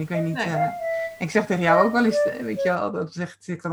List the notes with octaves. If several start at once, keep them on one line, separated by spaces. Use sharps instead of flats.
D#5
E5
F5
E5
D#5
D5
C#5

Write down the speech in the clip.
Ik weet niet. Nee. eh, ik zeg tegen jou ook wel eens, eh, weet je wel, dat zegt ik dan